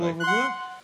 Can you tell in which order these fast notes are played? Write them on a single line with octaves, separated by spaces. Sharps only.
F#6 C6 F#5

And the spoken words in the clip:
było w ogóle?